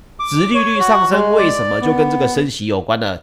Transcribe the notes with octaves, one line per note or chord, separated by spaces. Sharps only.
D6
C#5
F#4
G#3
D5
B3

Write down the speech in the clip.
殖利率上升为什么就跟这个升息有关呢？